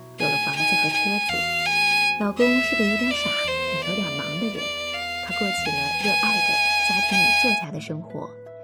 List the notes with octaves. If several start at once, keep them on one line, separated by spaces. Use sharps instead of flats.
G#5
G#5
G#5
F5
G#5
E5
D5
C5
D5
D5
F5
F5
G#5
G#5
G#5